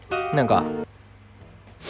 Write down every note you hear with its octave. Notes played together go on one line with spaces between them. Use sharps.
F#4 G4 D#5 F5
D#3 A#3 A4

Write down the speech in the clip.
なんか